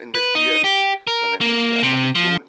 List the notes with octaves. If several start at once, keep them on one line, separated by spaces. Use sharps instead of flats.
B4
D#4
G4
A#4
A#3
C3
F3